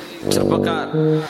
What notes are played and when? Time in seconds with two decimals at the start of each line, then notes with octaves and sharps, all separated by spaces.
0.23 G1
0.93 D#3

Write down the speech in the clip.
ചെറുപ്പക്കാർ